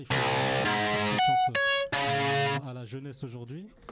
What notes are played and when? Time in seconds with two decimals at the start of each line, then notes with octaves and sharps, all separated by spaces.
0.11 C2
0.65 G#2
1.19 F#5
1.56 C#5
1.93 C#3